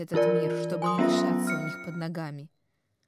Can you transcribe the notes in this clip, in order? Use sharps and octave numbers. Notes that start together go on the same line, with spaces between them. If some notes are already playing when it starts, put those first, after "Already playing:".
E3 F4 A#4 D5
G#5 C6 D#6
F#3 B3 C#4 F4 E5 A#6
F6 C#7